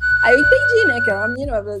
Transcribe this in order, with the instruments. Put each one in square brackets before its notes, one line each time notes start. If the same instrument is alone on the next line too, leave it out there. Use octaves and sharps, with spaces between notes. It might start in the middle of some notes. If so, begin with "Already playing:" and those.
Already playing: [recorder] F#6